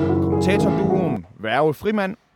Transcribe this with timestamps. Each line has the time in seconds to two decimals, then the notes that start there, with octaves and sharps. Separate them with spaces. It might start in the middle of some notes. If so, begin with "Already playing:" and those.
Already playing: F#1 F#2 D#3 E4
0.09 F#4
0.32 G#4
0.55 A1 G#2 D#3 G#4
0.90 F#4